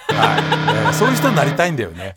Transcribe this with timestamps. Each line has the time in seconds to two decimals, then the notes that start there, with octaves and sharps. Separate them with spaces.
0.11 D#3 C#4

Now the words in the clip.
はい、えー、そういう人になりたいんだよね。